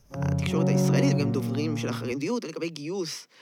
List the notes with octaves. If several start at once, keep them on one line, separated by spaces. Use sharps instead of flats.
F2 C#3
C#3 F#3
A#2